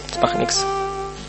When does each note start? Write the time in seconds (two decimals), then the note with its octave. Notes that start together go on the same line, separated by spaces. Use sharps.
0.15 F4
0.56 G4